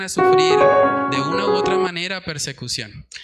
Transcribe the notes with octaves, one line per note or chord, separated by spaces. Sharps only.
F#4
G#4
C#5
C#5
C#4
C#4
B4
G#4
F#4